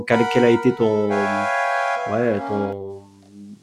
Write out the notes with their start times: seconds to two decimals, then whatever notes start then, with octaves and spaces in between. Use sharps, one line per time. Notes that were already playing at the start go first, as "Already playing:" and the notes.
0.11 A#4 F#5 B5
0.78 A4
1.10 B4 C#5 E5 F5 G5 G#5
2.37 A#3 C#4